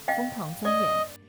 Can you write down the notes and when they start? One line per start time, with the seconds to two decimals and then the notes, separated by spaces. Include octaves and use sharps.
0.08 D#5 F5 G5
0.65 D5 D#5